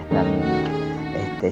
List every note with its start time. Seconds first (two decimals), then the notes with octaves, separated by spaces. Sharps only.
0.10 D#3 A3 C#4 D#4
0.41 F#4
0.71 G#4
1.00 F#4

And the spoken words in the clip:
están este,